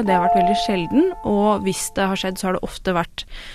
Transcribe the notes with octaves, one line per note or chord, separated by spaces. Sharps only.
A4 F5 A5 A#5